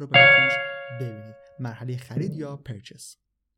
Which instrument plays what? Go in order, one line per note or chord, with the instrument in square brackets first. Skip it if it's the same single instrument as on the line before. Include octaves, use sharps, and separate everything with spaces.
[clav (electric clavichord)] C#5 F5